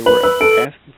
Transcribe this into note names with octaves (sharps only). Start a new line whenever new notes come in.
B4 F#7
B4 E6
A4 D7